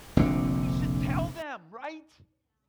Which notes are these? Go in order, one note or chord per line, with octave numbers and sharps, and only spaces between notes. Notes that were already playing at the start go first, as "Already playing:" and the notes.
F1 A#1 D3 C4